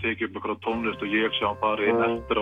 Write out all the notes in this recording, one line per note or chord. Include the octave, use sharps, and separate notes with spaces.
A#2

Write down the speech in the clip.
tekið upp einhverja tónlist og ég hann farið inn eftir